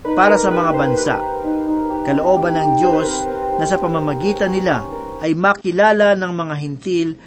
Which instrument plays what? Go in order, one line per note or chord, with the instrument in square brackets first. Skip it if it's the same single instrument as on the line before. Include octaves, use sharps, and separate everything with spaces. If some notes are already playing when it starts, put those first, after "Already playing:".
[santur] D#4 [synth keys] B4
[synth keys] B4
[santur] A#3 [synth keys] A#4
[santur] G4 [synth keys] B4
[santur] A#3 [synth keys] C5
[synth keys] B4
C5
[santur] G4 [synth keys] B4
[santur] A#3
D#4
D#4
G4
C4
G4
G4
[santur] C4 [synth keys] C5
[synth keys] B4
[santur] C4 [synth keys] A#4
[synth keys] B4
[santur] C4
G4
C#4
A#4
C#4
C#4
C#4
A#4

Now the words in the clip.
para sa mga bansa. Kalooban ng Diyos na sa pamamagitan nila ay makilala ng mga hintil